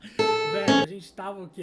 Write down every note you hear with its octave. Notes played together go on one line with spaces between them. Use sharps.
A4
C#4